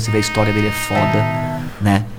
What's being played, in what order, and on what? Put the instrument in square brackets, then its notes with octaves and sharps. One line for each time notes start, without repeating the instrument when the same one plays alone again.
[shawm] D#4
[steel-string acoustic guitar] B2 D#3 [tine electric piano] E5 A5 B6